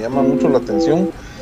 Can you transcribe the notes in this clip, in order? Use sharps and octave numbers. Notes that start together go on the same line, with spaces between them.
B3 C4 F4 G#4 C5
E4 B4 G5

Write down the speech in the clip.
llama mucho la atención